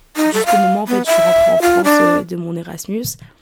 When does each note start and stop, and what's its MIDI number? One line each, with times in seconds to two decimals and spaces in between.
0.16 0.32 63
0.34 0.45 69
0.46 0.73 77
0.88 1.02 59
1.06 1.62 76
1.62 1.81 65
1.84 2.16 62